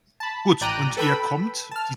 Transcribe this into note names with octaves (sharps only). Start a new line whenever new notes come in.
A5 B5
A1 D5 G5 A#5 F#6 D#7
A4 B4 G5 B5 E6
A5 F6